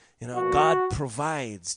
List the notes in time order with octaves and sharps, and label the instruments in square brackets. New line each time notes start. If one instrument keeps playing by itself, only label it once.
[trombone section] A#2 F3 B3 F#4